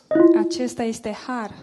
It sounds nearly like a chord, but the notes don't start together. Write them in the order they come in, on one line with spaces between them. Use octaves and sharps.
D#5 E4 F4